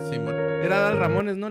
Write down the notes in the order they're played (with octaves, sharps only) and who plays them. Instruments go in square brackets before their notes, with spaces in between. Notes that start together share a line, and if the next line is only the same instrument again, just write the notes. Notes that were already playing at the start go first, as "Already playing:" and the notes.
Already playing: [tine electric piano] D#3 C#4 F4 C#5 F5 [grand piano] A#4
[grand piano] C#5
A#4
C#5
[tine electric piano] G#2 D#3 G#3 [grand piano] A#4